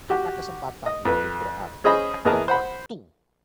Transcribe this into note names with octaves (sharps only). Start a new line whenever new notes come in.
F#4 G4
D#5
F2 B4
C#4 G#4 C5 D#5 B5
E2 B3 G#4 A#4 D#5 A5
C5 F#5 B5